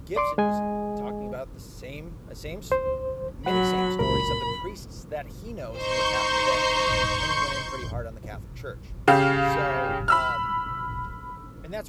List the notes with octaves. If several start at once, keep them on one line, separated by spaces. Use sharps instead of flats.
D5 C6 D6
G#3 G#4 D#5 G#5
D2 C5
F#3 F#5 B5
C#2 A#2 A#4 B5
D#4 C5 C6 C#6 G6
C#3 G4 F5 F6
B5 E6 F6